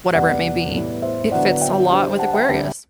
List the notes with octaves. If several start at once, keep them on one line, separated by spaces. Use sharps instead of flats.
E2 C3 G3 B3 D5 F#5
A2 E3 G3 B3 E4
C5 E5
D3 F#3 B3 E4 D5 F#5
E5 G5
G3 D4 G4 C5
F#5 A5
E5 G5
D3 G3 C4 E5 G5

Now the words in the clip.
whatever it may be. It fits a lot with Aquarius.